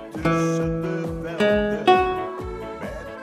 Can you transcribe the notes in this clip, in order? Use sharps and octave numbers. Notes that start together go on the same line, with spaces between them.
E3
G#3
F#4